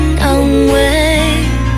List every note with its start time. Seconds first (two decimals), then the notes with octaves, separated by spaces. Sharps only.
0.21 C#4
0.28 F4
0.35 B4
0.42 A#3
0.49 A4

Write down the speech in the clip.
安慰？